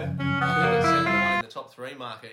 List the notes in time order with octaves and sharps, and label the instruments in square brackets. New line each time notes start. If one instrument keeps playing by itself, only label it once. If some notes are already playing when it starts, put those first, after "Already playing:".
Already playing: [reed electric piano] F#2 C#3 F3
[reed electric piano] F#2 [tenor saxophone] C#4
[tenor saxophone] B3
[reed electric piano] F3
[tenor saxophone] A#3
[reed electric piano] F#2
[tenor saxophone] E4
[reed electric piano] G3 [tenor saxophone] F4